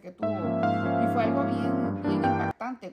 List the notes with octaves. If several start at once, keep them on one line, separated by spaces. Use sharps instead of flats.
G#2 E5
F3 A#3 C#4
G#2 F5
F3 A#3 C#4
G#2
F3 A#3 C#4
G#2
F3 A#3 C#4
G2
E3 G3 A#3 D4
G2 G5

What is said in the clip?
que tuvo. Y fue algo bien, bien impactante